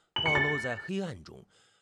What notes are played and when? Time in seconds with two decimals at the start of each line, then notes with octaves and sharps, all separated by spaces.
0.16 F#7
0.26 C#7
0.35 A6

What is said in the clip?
暴露在黑暗中，